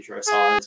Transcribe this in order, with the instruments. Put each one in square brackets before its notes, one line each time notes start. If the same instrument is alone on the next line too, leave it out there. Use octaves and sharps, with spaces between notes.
[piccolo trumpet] G#4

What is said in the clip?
sure I saw on his